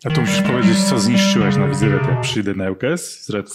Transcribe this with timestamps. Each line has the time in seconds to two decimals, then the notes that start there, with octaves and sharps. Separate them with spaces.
0.10 D#3
0.27 G3
0.45 G#3
0.53 G3
0.63 F#3
0.73 G3
1.14 G3
1.41 D3
1.48 C#3
1.82 C#3
1.96 C3
2.10 B2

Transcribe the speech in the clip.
A tu musisz powiedzieć, co zniszczyłeś na Widzewie, to ja przyjdę na UKS, zrobię to